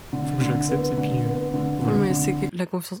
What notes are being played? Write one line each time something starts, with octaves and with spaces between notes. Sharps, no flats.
D3
D3
B3
D3
B3
D3
D3
D3